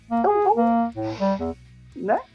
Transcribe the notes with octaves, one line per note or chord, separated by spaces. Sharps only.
A#3
G#4
A#3
A2
G3
E2